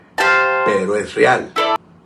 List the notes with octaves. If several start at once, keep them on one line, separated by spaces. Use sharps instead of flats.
G4 C5 F5 A5
E4 A4 D5